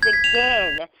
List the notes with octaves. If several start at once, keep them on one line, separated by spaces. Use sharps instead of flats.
G#6
B6
F7
G#6